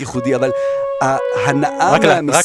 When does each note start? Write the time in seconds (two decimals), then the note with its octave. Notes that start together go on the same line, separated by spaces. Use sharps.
0.15 C#5
0.83 C#5
1.16 B4
1.50 C#4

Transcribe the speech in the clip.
ייחודי, אבל ההנאה רק מהמשחק...